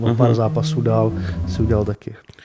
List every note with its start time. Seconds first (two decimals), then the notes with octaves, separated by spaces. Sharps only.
0.46 D#3
0.89 E3
1.11 F#2
1.32 E2
1.44 F#2
1.54 E2
1.65 E2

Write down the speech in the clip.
o pár Mhm. zápasů dál si udělal taky.